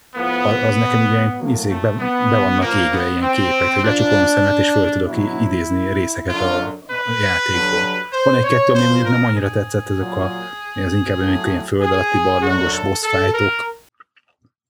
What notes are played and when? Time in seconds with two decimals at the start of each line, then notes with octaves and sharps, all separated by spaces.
0.16 A2 F3 B3
1.39 A2 F#3 A#3
1.69 A3
2.00 B3
2.61 A#2 F3 A#3
2.92 B3
3.23 C4
3.84 A#2 F3 D4
5.07 B2 F#3 E4
6.29 F#2 D3 F#3 F4
6.90 B4
7.52 G2 D3 F#3
8.13 C5
8.44 C#5
8.74 A#2 F3 C5
9.05 A#4
9.35 G#4
9.97 A#2 F#3
11.20 A2 F#3
11.81 G#4
12.42 F#2 D3 F#3 F#4
12.73 A4
13.04 A4
13.34 A#4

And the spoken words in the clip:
az nekem ilyen izék be, be vannak égve ilyen képek, hogy lecsukom szemet, és föl tudok idézni részeket a, a játékból. Van egy-kettő, ami mondjuk nem annyira tetszett, ezek a, ez inkább még ilyen föld alatti barlangos boss fightok.